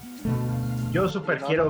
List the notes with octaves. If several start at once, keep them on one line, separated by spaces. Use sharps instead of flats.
D2 B2 A3